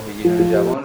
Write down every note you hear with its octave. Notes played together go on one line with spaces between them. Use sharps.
F3
F3
G4